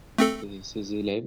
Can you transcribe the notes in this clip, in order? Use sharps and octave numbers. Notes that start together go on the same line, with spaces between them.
A3 C4 A4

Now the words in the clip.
hein, ses, ses, élèves